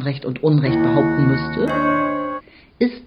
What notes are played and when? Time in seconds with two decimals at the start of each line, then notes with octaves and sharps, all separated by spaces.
0.66 D#2 E4 F#4
1.68 D4 C5 C#5 D#5 C#6